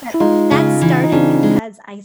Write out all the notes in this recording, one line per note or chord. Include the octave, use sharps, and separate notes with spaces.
E4
G#3 D#4 F4
C#3
E3
D#4
C#3 C4 D4
G#3